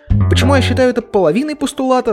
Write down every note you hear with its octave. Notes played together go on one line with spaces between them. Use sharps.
G#2
F#2
F2
F#2